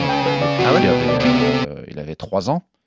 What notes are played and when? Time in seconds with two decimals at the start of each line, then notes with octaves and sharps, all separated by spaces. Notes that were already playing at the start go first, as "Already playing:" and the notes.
Already playing: C#3
0.09 G5
0.26 B4
0.41 D5
0.59 B2 F#4
0.75 G5
0.92 B4
1.08 D5
1.20 B2
1.25 C3 B3
1.41 A4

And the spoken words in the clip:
euh, le plus Ah petit ouais? avait, euh, il avait 3 ans,